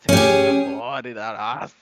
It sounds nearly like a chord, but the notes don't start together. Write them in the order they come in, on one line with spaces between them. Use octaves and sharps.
C#4 G4 G#4